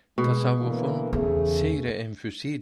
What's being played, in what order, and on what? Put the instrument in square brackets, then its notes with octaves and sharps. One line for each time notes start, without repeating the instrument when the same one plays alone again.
[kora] B2 [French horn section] G#3
[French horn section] D3 E3 A#3
[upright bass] E2 [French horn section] C#3 A3 G#4